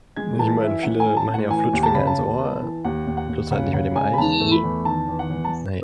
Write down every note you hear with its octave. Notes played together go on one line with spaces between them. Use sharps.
G#3 G#6
E3 A5
E3 E5
A2 F#5
G#5
A2
A5
A2
F#5
E3 G#5
D#2
A5
C#3 B5
A5
D#2
B3
E3
D#2 F#5
D#2
F#5
D#2
C#3 F#5
C#3 F#5
G#3 G#5
B5
E2 A5
A3
B5
E2
D#3 A5
E2
F#5
E2
A5